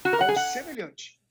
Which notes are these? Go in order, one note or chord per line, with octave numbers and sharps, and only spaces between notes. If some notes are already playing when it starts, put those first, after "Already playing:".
F#4
A#4
F#5
G#4
F#5